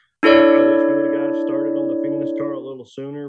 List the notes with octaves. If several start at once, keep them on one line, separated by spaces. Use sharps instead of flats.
D4 E4 A4 C#5 D5